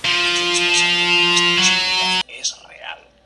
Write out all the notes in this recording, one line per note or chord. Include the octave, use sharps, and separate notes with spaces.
F3
F#3